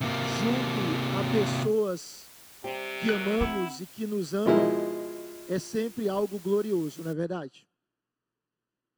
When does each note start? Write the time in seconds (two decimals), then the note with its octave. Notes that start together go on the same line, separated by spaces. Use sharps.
0.01 C3 A#3
2.64 C3 G3 C4 G4
3.09 F#3 A#4 F#6
3.41 C4 E4 F#5
4.46 B2 F3 G#3 E4 A#4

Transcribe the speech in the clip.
junto a pessoas que amamos e que nos amam é sempre algo glorioso, não é verdade?